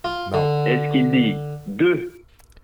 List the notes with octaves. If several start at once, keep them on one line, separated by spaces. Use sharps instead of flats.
F4
D3